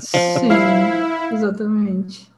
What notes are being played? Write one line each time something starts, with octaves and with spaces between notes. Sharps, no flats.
F3
E4 F5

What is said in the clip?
Sim, exatamente.